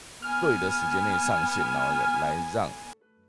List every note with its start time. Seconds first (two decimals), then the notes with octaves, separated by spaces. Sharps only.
0.22 B3 G#5 F6